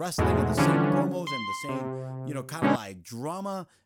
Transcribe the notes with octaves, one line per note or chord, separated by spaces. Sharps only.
E2 G#2 B2 G#3 A3
D3 E3 F3 G3 C#4 D4
C6
C3
B2 D3 G#3 C#4 D#4